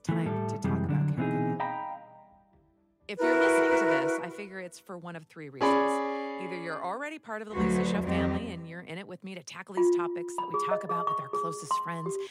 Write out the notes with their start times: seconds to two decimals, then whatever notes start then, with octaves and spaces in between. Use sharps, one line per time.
0.09 E3 A3
0.26 A2 G3 A4
0.64 F#2 C3 E3 G3 G#3
0.89 D3 F#3 D4
1.17 B2 E3 C4 D4 D#4 G#4
1.60 D#5 F5 G5 A#5 B5
3.19 E4 F#4 A#4 B4
5.61 C#4 G#4 D5 B5
7.52 D2 F3 F#3 F#4 B4 C5
8.02 F2 F#3 G3 C4 G4 D#5
9.77 F4
10.38 B5
10.54 G#4
10.71 D#5
10.89 G#4
11.07 C#6
11.33 G#4
11.71 C6
12.06 G4